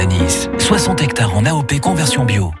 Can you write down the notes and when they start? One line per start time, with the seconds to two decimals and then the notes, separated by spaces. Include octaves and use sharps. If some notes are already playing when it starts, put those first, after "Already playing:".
Already playing: E2 B2 F#3 B3
0.19 A#3 C#4
0.53 A#3
0.63 B3
0.72 A#3
0.85 B3
1.85 A#3 C#4
2.07 B3